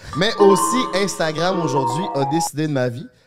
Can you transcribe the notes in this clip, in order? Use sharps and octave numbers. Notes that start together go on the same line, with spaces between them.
D6
E4 G#4 C#5 C6
C6
C#6
D6
D6
E4 G4 B4 C#6
C6
A#5
F#5
F5
G#5